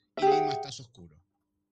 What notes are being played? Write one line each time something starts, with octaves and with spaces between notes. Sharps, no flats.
G4 G#4 E5 F#5